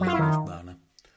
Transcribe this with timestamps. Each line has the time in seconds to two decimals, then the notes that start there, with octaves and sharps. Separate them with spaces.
0.01 F#3
0.07 F4
0.13 E4
0.19 D#3